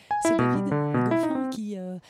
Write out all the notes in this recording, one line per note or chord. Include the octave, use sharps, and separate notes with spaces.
G#5
E4
B2
G3
D3
B2
E4
D#4
C4